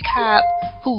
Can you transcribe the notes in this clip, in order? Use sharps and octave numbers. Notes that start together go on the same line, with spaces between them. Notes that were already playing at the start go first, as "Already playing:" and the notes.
A#5
C6
G#4
F5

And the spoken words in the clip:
cop who